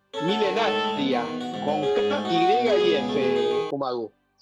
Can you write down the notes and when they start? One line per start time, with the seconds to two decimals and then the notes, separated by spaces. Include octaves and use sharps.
0.14 C#4 A4
0.28 F#4
0.43 D#3
0.56 G#3 A4
0.71 A2
0.84 G#3
0.98 E2
1.12 D#3
1.26 E2
1.41 F#4
1.54 G#2
1.68 F#3
1.82 C#4 G#4
1.96 G#2
2.10 A3
2.24 D#4 F#4
2.38 D#4
2.52 B2
2.66 E4 G#4
2.81 C#2
2.94 B2
3.08 A3 G#4
3.22 E3
3.36 D#4
3.51 D#3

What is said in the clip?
milenaria, con K, Y y F, Jumagu.